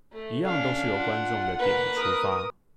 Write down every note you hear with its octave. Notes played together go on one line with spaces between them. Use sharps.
A3
C#4 D4 F5
F4 F#5
A#3 B4
A#4 D#6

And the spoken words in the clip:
一样都是由观众的点子出发，